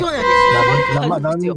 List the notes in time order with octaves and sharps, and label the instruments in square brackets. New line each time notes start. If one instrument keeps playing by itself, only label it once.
[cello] B4 C5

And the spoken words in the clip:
そうなんですよ。すごい変わるんですよ。